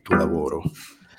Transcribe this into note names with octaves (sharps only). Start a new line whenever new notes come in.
G3 B3 F4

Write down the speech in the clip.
tuo lavoro?